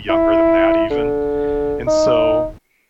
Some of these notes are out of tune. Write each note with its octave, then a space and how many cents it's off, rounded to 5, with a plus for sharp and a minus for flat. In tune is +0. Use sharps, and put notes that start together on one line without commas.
E4 +5
D3 -20
D#4 +0